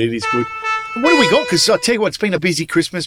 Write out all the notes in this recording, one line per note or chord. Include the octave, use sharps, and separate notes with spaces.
A4
A4
B4